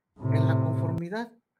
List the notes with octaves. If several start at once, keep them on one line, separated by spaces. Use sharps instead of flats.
A2 C3